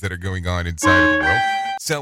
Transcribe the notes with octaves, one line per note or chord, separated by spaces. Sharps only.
D#4 C#5 C6 G6
G5 G6 B6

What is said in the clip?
that are going on inside of the world. So